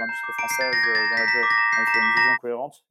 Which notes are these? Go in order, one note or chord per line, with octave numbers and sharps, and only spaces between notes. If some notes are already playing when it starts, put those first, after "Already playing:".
Already playing: G6 C7
A#5
D6
A#5 D7
G6 C7
A6
A#5 A#6
D6 G#6
A#5 A6
A#6
G6 B6
A#5 B6
D6
A#6
A#5
G6 C7
A#5
B6
D6
A#5 A#6